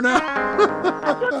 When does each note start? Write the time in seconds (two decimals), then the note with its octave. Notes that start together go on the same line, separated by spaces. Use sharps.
0.10 F4
0.19 D#4
0.28 C#4
0.36 G2 G#3 C4
0.53 G2
0.69 D#3
0.86 D#3
1.03 D#3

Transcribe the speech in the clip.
now? I feel